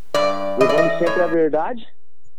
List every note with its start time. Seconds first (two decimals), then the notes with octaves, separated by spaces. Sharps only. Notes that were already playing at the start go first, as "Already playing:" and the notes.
0.14 G2 D5
0.60 E3 D#5
0.69 D5
0.78 D#5
1.06 A2 C#5